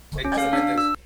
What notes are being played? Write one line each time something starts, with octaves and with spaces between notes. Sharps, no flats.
C#4
F5
D4
E6